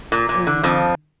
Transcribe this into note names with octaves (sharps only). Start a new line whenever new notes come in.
A#2
A#2
D3
F2 F3